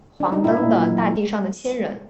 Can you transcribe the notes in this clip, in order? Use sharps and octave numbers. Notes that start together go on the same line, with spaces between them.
D4
D#4
A#2 E4
F#3